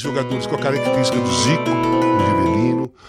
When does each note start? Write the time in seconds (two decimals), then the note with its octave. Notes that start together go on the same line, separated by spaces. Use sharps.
0.04 B2 B4
0.31 G#3
0.58 B2
0.76 D5
0.85 C4
0.94 D5
1.12 B2 C5
1.29 E5
1.38 A3
1.47 D5
1.66 B2 E4
1.83 A4
1.92 C4
2.02 B4
2.19 E3 D5
2.46 A3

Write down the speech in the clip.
jogadores com a característica do Zico, do Rivelino,